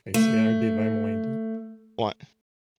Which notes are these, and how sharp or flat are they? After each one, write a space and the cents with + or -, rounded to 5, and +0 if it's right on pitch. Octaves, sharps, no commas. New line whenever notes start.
A3 +20